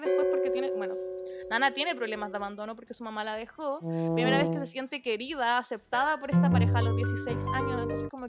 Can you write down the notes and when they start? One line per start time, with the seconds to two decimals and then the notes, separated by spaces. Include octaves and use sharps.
0.05 F#4 C5 C#5
3.83 E3
5.93 D5
6.32 F3
6.51 G2
6.81 C#6
7.03 F#6
7.28 G1
7.47 C6
7.60 A#4
7.89 D#5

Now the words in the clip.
Después porque tiene, bueno, Nana tiene problemas de abandono porque su mamá la dejó. Primera Mm. vez que se siente querida, aceptada por esta pareja a los 16 años, entonces como